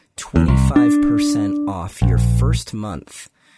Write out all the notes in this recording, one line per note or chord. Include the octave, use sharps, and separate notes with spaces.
E2
C2
D4
A#1